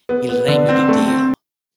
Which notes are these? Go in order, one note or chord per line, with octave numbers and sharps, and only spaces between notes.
B3
B3
D3
C4
A3
C4